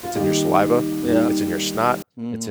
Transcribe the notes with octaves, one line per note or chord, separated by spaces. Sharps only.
F4
D#2 D#3 G3 D#4 G4
D#2 D#3 G3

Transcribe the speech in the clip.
It's in your saliva, Yeah. it's in your snot, it's Mhm.